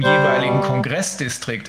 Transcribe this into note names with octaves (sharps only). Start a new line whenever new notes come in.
G3 C5
B2
G3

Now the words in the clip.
jeweiligen Kongressdistrikt